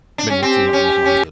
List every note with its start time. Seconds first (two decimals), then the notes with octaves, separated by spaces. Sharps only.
0.18 D4
0.30 C#4
0.42 C4 G4
0.73 C#4
1.05 C#4